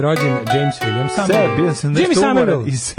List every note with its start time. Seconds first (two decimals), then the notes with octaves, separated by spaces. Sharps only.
0.16 B3 C#4 C#5
0.47 E4 F#5
0.81 F#4 A4
1.32 A#3 C4 G4